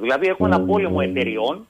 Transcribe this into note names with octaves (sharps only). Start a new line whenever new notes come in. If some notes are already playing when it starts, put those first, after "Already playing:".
F#2
F#2